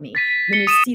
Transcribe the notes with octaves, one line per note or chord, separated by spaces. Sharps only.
A6 B6 D#7
C#7 G7
D#6 D#7 E7